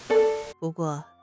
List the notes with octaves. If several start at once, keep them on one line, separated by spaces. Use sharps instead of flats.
A4 D5